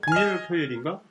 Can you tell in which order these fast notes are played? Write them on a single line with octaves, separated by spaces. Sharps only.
G#6 G#5 F6 D#5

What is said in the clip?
금요일 토요일인가?